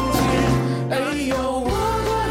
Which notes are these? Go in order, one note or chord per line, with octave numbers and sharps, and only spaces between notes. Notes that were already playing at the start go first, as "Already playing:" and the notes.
C3 F3 A#3 C#4 F#4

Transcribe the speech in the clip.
情。哎呦，我的